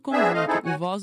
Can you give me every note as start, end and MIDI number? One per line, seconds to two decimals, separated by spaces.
0.12 0.33 59
0.12 0.33 60
0.12 0.33 62
0.12 0.33 68
0.12 0.33 76
0.34 0.45 57
0.34 0.45 60
0.34 0.45 75
0.34 0.45 77
0.48 0.58 60
0.48 0.58 63
0.48 0.58 64
0.48 0.58 68
0.48 0.58 69
0.65 0.75 66
0.65 0.75 73
0.65 0.75 78
0.65 0.75 80